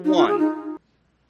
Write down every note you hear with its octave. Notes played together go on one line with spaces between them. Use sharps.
D#4
F4
G#4
D#4